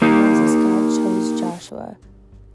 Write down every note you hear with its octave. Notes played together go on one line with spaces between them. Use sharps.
A#3 D#4 G4